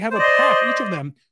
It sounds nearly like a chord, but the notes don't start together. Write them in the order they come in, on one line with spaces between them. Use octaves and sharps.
C5 D5 D#5 C6